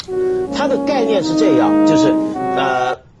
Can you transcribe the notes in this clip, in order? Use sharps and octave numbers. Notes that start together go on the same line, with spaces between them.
C2 C3 D#3 F#3 F#4
G#2 F3 A#3 C#4
G#2 F#3 A#3
C2 C3 D#3 A#3 D#4
G#2 D#3 A#3
C2 A#2 G#3
C#2 C3 F#3 F#4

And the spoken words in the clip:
它的概念是这样，就是呃，